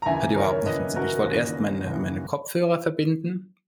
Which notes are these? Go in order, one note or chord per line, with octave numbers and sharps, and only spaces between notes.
A#5
D#2 C#3 E3 E5 G#5
A#4 C#5
D#2 C#3 E3 B4 D#5
F#4 A#4
D#2 C#3 E3
D#2 C#3 E3